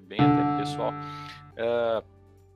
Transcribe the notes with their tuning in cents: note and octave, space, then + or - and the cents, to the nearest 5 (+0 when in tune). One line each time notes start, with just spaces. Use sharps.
D3 -10